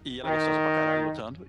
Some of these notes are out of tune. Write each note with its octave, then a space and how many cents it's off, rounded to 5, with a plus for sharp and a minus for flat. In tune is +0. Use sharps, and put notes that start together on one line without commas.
D#3 +5